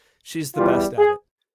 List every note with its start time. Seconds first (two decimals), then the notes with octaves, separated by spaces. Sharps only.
0.56 E2 E3 G3 F4
0.98 G#4